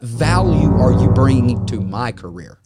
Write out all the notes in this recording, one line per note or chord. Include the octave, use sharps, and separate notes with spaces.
A1 F#2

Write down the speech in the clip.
value are you bringing to my career?